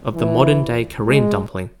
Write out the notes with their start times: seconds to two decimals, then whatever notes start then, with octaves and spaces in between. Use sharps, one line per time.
0.14 E3
1.05 G#3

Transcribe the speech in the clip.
of the modern day Korean dumpling,